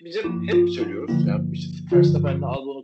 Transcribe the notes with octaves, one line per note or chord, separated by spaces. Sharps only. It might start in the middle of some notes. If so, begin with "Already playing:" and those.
G2 F3 A#3 E4
F4
E4
G2 D3 F3 A#3 E4
G2 D3 F3 F4